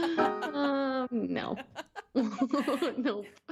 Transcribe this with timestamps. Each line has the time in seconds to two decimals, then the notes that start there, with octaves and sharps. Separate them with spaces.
0.17 G#3 F#4 D#5 G5 A#5 E6